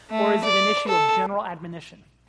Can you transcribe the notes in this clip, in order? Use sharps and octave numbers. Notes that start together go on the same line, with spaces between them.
A3
D5
A4